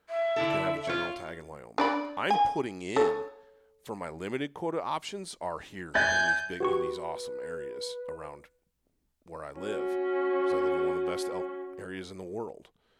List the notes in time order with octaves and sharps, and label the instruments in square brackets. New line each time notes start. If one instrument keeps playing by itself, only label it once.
[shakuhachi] E5
[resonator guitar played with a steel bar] D3 E4 A4
F4 C#5
[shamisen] D4 D5 B5
G#5
A4 C#5
[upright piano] E5 F#6 A6 [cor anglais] G#5 [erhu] G6
[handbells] F#4 G4 C#6 [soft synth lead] B4
[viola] C#4 F#4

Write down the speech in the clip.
we can have a general tag in Wyoming. I'm putting in for my limited quota options are here in these big in these awesome areas around where I live because I live in one of the best elk areas in the world.